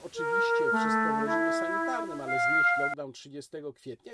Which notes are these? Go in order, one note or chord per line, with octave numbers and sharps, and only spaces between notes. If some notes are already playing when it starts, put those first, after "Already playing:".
A#4
A3
E4
F5